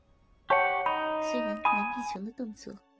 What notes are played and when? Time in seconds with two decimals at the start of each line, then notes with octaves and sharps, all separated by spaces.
0.50 G4 C#5 F#5 A5 C#6
0.86 D#4 B5
1.65 G#5 B5 D#6